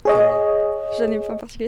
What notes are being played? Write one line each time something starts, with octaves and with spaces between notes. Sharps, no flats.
G#4 C#5 D#5